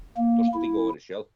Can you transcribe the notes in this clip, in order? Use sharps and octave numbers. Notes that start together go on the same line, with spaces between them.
A#3
E4